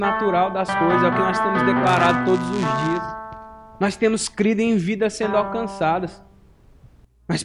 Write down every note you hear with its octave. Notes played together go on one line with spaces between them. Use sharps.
A3 A4
G3 G4
B2 B3
A3
A3
B2 B3
C3 C4
B2 B3
A3
G3